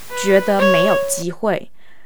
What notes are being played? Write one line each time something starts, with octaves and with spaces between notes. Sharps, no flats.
B4
C#5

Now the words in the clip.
觉得没有机会。